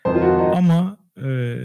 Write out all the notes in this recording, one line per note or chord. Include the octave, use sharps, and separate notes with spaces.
F2 D#3 C5
F4
F#4
D#4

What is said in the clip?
Ama e,